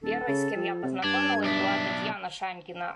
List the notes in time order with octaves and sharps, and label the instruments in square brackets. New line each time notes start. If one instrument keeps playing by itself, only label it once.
[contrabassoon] D#1 [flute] A4
[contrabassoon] C#3
F3
C3
[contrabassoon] G2 [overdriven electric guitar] D4 [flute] G#6
[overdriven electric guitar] B1 D4 [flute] E5